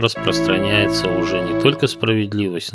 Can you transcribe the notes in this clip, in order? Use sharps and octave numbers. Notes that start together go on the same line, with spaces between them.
A1 E4 C#5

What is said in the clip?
распространяется уже не только справедливость,